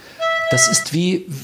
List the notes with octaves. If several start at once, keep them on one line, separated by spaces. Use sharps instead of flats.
E5
E5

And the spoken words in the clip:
Das ist wie,